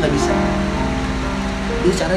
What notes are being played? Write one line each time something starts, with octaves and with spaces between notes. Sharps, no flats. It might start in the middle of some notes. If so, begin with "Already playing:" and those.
Already playing: D2 C3 F4
G4
F4
G3 D#4
C3
G3
A#3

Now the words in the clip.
nggak bisa. Itu cara